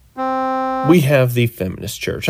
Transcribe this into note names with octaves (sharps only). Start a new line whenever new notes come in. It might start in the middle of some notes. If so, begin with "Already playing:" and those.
C4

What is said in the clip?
we have the feminist church.